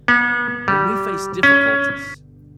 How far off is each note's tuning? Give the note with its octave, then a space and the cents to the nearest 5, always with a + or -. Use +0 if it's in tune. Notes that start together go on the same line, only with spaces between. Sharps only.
B3 -40
G3 -15
C#4 +15